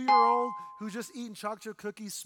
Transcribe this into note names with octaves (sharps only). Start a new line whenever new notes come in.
G#5 C6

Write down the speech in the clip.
year old who's just eating chocolate cookies